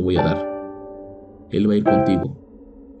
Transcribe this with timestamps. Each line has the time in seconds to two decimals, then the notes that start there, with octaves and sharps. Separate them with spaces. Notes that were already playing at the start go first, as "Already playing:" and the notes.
0.16 D4 G4 D5 A5
1.85 E4 G4 C5 G5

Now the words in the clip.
voy a dar. Él va a ir contigo,